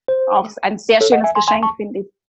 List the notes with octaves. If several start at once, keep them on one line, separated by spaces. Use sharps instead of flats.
C5
A4 C#5
D#5 F#5
E5 G#5
G#5 C6
G#5 C6
A5 C#6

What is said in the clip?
auch ein sehr schönes Geschenk, finde ich.